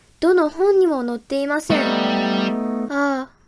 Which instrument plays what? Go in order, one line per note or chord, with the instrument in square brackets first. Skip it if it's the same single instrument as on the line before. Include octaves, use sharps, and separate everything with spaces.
[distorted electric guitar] G3 [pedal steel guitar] A3 B3 D#4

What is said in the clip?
どの本にも載っていません。ああ、